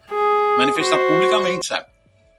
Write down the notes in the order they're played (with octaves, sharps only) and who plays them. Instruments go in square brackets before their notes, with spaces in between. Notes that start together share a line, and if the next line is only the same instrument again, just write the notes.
[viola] G#4
F#4 C5